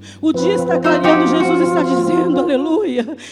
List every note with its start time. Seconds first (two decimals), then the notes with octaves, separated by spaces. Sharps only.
0.34 F3 C4 B4
0.84 D#4 F4 E5
1.03 D#4 F#4 G4
1.40 F#4